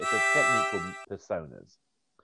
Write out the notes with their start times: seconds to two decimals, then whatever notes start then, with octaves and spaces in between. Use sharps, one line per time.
0.02 G4 E5